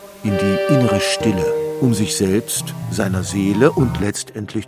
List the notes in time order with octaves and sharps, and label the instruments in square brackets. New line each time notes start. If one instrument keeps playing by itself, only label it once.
[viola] G4 [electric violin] D5
[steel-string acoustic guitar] D#3
[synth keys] C3 E3
A#2
G2
A2 E3
A#5
D#2 C3 D#3 F3 E6 F#6